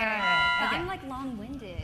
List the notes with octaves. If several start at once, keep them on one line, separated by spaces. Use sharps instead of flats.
F5 B5